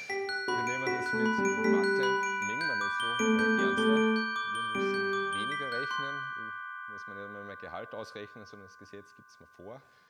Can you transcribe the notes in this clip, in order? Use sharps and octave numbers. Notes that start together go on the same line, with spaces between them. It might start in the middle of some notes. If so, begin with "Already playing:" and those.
Already playing: D7
G4 B6
F#6
F#4 B5
D7
F#4 B6
F#6
A3
B5
G3
D7
A3
G3 B6
F#6
B5
D7
D7
G6
D6
G7
A3 D7
A3 G6
G3 D6
A3 G7
D7
G6
D6
G7
G3 D7
G6
D6
G7
B6
F#6
C6